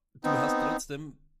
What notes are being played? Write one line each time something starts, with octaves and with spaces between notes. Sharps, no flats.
B3 C4 D#4